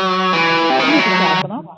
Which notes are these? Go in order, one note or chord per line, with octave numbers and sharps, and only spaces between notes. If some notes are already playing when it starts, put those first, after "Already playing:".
Already playing: F#3
E3
C3
D#3
E3
F#3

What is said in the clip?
hoe kom Moet ik daar daar nou vanaf?